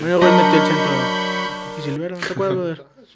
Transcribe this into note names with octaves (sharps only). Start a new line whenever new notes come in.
F#3 D4 A#4 D#5 B5 C#6 G6